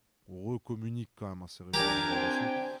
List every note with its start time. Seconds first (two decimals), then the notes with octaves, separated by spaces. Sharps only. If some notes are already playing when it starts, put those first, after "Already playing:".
1.74 D4 G4 A#4 G#5 A#5 D6
2.11 C4 G5